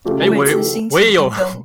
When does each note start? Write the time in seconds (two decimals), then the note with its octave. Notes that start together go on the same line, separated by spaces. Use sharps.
0.05 C#2 C#3 F#3 A3 F4 G4
0.48 G4 A4